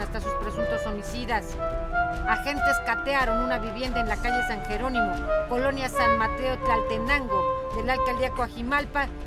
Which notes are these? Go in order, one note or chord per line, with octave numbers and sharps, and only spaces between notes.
C#5
D5
E5
F5
F#5
F5
E5
F5
F#5
F5
D#5
C#5
C5
C5
C5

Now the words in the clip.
hasta sus presuntos homicidas. Agentes catearon una vivienda en la calle San Jerónimo, colonia San Mateo Tlaltenango, de la alcaldía Coajimalpa,